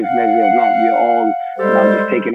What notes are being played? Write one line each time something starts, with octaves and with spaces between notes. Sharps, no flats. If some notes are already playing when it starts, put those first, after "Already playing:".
F5 F#5
G3 G#3 G4 A4 C5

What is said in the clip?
it's necessary or not, we're all now just taking